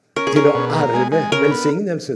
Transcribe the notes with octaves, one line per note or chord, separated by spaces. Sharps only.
C#4 A#4
G#4
C#4 A#4
B2
A#3
G#3
G#3
C#3 A#4
B3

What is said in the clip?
till å arve velsignelse.